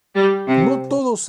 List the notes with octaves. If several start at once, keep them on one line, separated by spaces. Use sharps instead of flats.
G3
C3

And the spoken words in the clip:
No todos